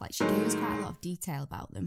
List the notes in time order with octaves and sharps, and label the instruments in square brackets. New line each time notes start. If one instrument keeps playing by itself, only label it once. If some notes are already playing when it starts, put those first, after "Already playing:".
[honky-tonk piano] A2 D#3 F#3 G#3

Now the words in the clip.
Like, she gave us quite a lot of detail about them.